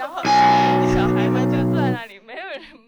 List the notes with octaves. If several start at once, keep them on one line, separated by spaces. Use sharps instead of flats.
B1 G#5